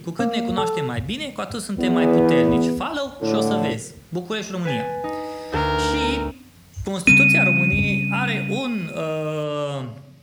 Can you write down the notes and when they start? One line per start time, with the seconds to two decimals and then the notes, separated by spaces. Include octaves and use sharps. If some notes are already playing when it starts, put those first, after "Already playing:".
0.19 A#3
0.58 A4
1.79 E2 B3
3.21 A2 D3
4.65 B4 G#5 A5
5.04 D#4
5.53 D2 A#4
7.07 C#3 G3 C4 D#7